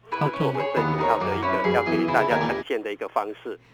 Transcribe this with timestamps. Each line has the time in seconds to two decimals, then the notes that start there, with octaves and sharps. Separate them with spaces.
0.12 E4 B4
0.33 C#4
0.55 G#4 C#5
0.77 D#2 D#3 B3
0.98 D#4 A#4 C#5
1.20 F#2 F#3 A#3
1.43 C#4 E4 B4
1.64 F#2 F#3 G#4
1.86 E2 E3 D#5 G#5
2.08 C#3 E4
2.19 C#3
2.30 D#2 D#3 A#4 C#5 G#5
2.41 A#2 A#3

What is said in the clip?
这是我们最主要的一个要给大家呈现的一个方式。